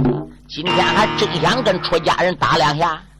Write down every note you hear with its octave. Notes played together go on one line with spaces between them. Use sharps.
F2 A#2 D#3 A#5